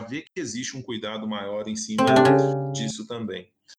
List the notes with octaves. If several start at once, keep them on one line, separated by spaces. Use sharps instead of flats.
C4
C3
D4
C#3